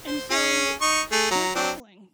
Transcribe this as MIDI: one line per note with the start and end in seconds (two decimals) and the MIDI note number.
0.07 0.25 72
0.31 0.73 61
0.31 0.73 68
0.82 1.01 63
0.82 1.01 85
1.12 1.30 57
1.12 1.30 68
1.31 1.52 54
1.31 1.52 82
1.55 1.71 54
1.55 1.71 60
1.55 1.71 62